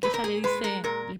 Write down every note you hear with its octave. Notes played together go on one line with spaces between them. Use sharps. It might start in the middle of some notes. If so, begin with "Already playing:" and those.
A#2 B4
A#4
G#4
G#3 B4
A#4
A#2 A#4